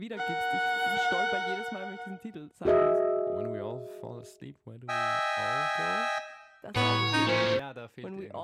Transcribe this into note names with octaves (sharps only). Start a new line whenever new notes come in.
A#4 F#5
F#4 G#4 D#5 E5
D#5 E5 G5 G#5 E6
A2 B3 C#5
C#4 D#4
A#2 A3 C#4 C5